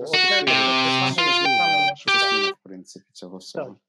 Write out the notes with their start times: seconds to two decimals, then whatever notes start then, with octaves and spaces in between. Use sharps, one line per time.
0.14 F#4
0.47 C3
1.18 F4
1.45 G5
2.08 G4